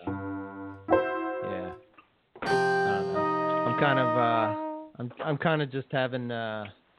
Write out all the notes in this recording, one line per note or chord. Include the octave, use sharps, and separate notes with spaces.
G2
E4 F#4 C5
C3 F3 G5
D#4 D#5